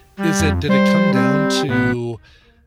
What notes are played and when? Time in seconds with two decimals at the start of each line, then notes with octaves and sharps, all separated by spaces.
0.18 G3
0.40 F2
0.69 G3 C5
1.14 C4
1.68 A1 B3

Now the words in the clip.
Is it did it come down to